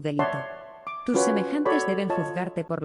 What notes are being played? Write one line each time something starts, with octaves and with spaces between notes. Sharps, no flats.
C#5 D5 E5 F#5 A5 C6
D6
C#4 F4 F#4 B4 C#5
F#4 A4 C#5 D5 B5
F4 C#5 D#5 A5